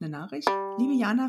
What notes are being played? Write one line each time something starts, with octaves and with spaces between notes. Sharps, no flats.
G3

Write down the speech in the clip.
eine Nachricht. Liebe Jana,